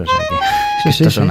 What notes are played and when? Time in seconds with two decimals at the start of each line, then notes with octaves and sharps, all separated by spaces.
0.08 C5
0.19 D#5
0.30 C#5
0.41 G5
0.51 G#5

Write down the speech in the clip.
O sea que, estos son